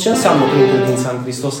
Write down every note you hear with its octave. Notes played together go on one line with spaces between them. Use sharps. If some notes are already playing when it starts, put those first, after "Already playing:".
C4
A#3
G#4
A4
G3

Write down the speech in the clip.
Ce înseamnă prin credința în Hristos?